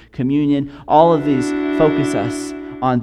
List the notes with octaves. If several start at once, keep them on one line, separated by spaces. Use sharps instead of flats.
D4 E4 F#4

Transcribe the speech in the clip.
communion. All of these focus us on